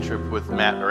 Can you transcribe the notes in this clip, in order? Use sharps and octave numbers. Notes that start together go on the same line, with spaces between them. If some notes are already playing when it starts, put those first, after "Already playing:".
Already playing: E2 C3 F3
G3 B3 F4 B4